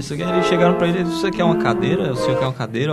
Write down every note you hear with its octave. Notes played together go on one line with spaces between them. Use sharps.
D4 F4 G#4 A4 C5 E5
A#3 F4
E4
G#3 A3 F4
F#3 G3
A#3 D#4 A#4 C5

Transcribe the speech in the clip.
Isso aqui. Aí eles chegaram pra ele: Você quer uma cadeira? O senhor quer uma cadeira?